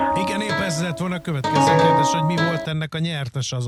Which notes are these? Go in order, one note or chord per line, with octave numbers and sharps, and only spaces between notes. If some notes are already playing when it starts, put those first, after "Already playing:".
Already playing: C#4 D#4
E4
D#4
C#4
E3
D#4
E4